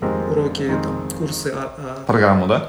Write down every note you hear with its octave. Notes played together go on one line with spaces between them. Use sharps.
F2 D#3 G#3 C4 G4 A#4
F2 D#3 G#3 C4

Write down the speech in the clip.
уроки, там, курсы, а, а, Программу, да?